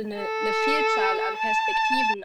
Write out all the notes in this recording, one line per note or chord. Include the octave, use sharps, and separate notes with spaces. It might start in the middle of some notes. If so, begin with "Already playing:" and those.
A4
A5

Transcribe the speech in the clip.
eine, eine Vielzahl an Perspektiven